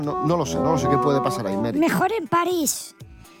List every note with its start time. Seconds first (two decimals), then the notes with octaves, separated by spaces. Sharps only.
0.08 F#4
0.23 E2
0.38 E2
0.53 C4
0.67 E2
0.83 F#4
0.97 B3
1.11 F#4
1.26 G3
1.41 G3
1.56 D4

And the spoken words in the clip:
No, no lo sé, no lo sé qué puede pasar ahí, Mary. Mejor en París.